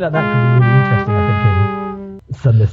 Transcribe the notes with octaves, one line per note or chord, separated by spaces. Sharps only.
G#3 F4
G3 G4
G#3 G#4
G3